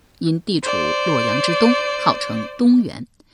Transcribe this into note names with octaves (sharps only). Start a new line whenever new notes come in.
C5 D5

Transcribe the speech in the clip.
因地处洛阳之东，号称东园。